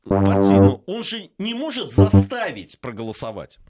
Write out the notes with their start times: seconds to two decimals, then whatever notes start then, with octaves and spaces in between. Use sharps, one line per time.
0.11 G2
1.98 G2
2.13 G2